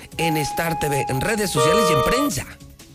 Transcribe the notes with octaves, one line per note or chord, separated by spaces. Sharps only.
G#5
A#4 D#5 D6